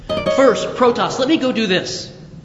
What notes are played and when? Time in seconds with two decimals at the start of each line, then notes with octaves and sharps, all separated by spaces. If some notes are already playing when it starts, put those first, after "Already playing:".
0.09 D#2 D#5
0.17 D5
0.26 C#5 D#5
0.47 F#3
0.86 C#3